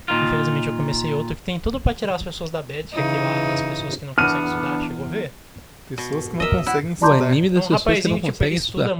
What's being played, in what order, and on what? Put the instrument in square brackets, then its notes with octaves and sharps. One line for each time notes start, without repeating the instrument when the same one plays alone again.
[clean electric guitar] A#2 D#3 F4
[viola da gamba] C#3 E3 D#4
[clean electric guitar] E2 [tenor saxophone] B3 [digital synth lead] D4 [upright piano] F6 D#7
[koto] B2
[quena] A#4 [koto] D#5 E5
[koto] E4 [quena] F#5
[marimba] D5 A5 A#5 C6 D6 G6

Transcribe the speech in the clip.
Infelizmente eu comecei outro que tem tudo pra tirar as pessoas da bad, que é aquele lá das pessoas que não conseguem estudar, chegou a ver? Pessoas que não conseguem O estudar. anime É das um pessoas que rapazinho não que tipo, conseguem ele estuda estudar.